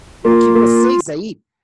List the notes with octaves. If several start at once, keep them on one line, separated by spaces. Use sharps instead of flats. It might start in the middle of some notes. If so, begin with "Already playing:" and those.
A#3 F4
A#3